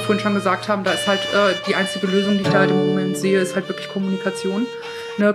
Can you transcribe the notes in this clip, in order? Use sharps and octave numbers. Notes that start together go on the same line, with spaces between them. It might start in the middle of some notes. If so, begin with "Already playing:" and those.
Already playing: A#2 A3 D#5
D5
D5
D5
D3 F#3 A3 D5
C5
D5
A#4
A#4